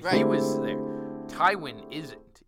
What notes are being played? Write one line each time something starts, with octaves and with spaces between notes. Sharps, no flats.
D3 G#3 A3 C4 E4 G4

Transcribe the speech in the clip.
he was there. Tywin isn't,